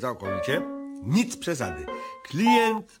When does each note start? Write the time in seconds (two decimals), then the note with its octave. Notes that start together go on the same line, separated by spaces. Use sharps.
0.25 C#5 D5
0.50 C#4
1.61 F#4
1.88 C5
2.46 A5